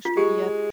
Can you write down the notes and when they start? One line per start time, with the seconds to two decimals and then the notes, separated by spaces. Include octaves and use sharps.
0.05 F4
0.17 G#3 G4